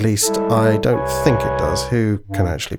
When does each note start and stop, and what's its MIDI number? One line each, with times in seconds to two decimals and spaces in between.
0.23 0.83 55
0.23 0.83 56
0.23 0.83 64
0.23 0.83 69
0.92 1.93 36
0.92 1.93 48
0.92 1.93 71
0.92 1.93 73
0.92 1.93 80
2.27 2.48 43